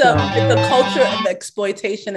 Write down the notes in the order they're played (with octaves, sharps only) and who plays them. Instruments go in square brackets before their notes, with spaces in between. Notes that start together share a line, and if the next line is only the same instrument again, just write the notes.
[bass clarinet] G2
[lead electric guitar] G3
[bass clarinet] A2 [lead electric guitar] G3
[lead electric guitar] F3
G3
G3
G3
A3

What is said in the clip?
so, a it's a culture of exploitation